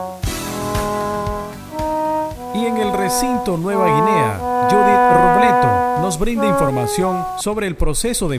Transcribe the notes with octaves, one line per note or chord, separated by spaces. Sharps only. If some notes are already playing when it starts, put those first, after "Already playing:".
Already playing: F#3
G#3
D#4
B3
A3
B3
C#4
G#4
F#4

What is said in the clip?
Y en el recinto Nueva Guinea, Judith Robleto nos brinda información sobre el proceso de